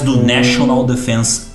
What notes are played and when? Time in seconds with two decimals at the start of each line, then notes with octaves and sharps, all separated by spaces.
0.10 B2
0.50 B3